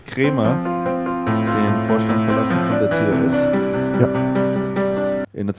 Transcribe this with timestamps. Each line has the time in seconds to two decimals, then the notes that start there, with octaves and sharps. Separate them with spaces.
0.24 C4
0.45 F3
0.65 F4
0.86 C4
1.06 F4
1.26 A2
1.47 F4
1.67 A2
1.88 A2
2.09 A2
2.30 C4
2.50 F3
2.71 D4
2.91 E3
3.11 C3
3.33 D4
3.53 G3
3.73 C3
3.94 G3
4.14 C3
4.35 G3
4.56 G3
4.76 G3
4.97 D4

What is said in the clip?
Krämer den Vorstand verlassen von der COS. Erinnert